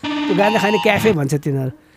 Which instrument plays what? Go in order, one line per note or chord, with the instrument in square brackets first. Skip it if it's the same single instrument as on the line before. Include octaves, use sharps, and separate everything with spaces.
[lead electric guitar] D4 D#4
G#5 A#5
D#2 A2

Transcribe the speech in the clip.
त्यो गाँजा खाने क्याफे भन्छ तिनीहरू।